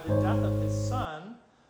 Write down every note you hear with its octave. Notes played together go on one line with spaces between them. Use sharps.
G#1 G#2 C5 C#5